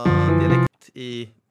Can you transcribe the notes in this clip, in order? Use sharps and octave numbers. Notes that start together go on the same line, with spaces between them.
F#2 D3 F3 F#3
E3
C3 F3